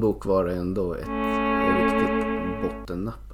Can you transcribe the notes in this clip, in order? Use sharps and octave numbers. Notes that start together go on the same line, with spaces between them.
A3 C#4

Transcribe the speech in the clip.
bok var det ändå ett riktigt bottennapp.